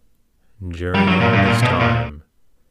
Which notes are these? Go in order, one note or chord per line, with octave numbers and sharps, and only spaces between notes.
G3
F#3
A#2
G2
A#2
B2
A#2